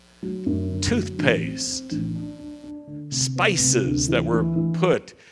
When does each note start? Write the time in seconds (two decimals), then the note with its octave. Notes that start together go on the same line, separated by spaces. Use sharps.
0.23 F#3
0.46 F#2
0.70 G1
0.95 F#3
1.19 A1
1.42 C4
1.67 C4
1.91 A1
2.15 D4
2.39 D4
2.63 D4
2.87 D3
3.12 C3
3.36 B3
3.59 C3
3.84 D2
4.08 E3
4.32 E3
4.56 E3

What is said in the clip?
toothpaste, spices that were put